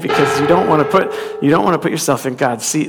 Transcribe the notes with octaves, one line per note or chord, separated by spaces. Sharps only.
G#4 A4 C5 F5 G5